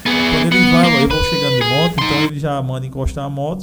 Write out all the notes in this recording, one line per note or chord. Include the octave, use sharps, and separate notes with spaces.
B3 G#4
B3
A#3
B4
G#4
D#4 C6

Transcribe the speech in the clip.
Quando ele vai, eu vou chegando de moto, então ele já manda encostar a moto,